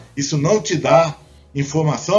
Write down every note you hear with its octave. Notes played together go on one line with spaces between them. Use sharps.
E5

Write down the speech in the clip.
Isso não te dá informação